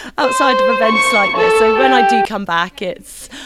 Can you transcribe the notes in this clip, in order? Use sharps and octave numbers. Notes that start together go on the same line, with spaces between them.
C5
C#6
A4
G4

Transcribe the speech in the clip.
outside of events like this. So when I do come back, it's